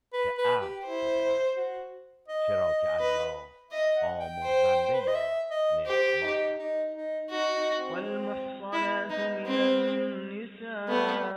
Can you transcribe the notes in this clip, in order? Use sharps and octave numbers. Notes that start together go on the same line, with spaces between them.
B4
B4
G4
E4 C5
F#4
D#5
B4
D#5 E5
F#5
G5
C5
B4
C5
D#5
E5
D#5
G4 C5
D#4
D#4
D#4
D#4 F#4
D#4
C4
D#4
C4
B3 E4
D#4
C4
A3 B3